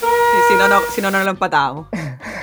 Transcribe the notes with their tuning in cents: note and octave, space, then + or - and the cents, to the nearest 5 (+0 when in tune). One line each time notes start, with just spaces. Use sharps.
A#4 +35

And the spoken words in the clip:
Sí, si no, no, si no, no lo empatábamos.